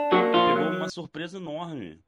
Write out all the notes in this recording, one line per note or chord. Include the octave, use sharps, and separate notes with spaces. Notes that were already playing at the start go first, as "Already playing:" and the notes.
Already playing: D4
F#3 A#3 F#4
F3 F4
F#3